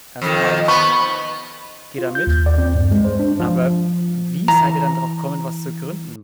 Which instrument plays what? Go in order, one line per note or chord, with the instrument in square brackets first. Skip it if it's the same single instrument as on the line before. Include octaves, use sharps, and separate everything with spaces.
[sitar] F2 D#3
[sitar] B3 [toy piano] C#6
[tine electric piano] F4
G6
D#2
D5
C4
G2
G#3
C5
D4
[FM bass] F3
[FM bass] E3 [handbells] A#5